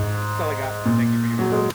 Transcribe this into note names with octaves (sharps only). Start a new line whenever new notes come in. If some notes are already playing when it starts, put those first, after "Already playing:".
Already playing: G#2
A#2
F#3
G#3